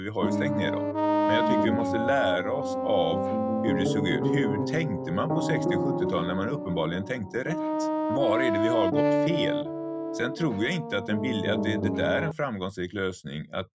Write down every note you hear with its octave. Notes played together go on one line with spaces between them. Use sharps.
G#2 D4
D#4
A2
G#2
G2
F#2 C#4
C4
G2
A2
A2
C#3
D3 B3
C3
C#3
C3 C4
D#3 C#4
F3
F#3 D4
D#4
E4
D3 D4
D4
E4
A#3
G#2 A3
G2
G#2
G2
F#2 G#3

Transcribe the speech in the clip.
vi har ju stängt ner dem. Men jag tycker vi måste lära oss av hur det såg ut. Hur tänkte man på 60 och 70-talet när man uppenbarligen tänkte rätt? Var är det vi har gått fel? Sen tror jag inte att, en billig, att det, det är en framgångsrik lösning att